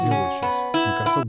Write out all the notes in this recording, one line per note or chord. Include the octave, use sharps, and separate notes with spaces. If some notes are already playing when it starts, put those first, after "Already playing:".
Already playing: F#4
C#4
B3
E4
E4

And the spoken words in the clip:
делает сейчас. Microsoft